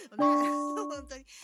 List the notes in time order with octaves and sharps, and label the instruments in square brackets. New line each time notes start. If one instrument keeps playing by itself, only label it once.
[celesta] D4 D5 C#6